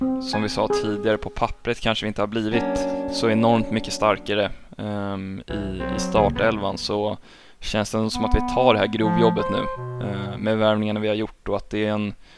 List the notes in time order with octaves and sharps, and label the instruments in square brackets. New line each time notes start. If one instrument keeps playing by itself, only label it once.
[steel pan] C4
G#5
G#4
[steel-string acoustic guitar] F#3 A#3 C#4 D4
[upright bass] B1 [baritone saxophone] E3
[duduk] F#3 [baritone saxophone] C4
[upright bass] C#2 A#2 [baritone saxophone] G#4
[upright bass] C2 [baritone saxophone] B3
[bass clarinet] B3
F3
C5
B2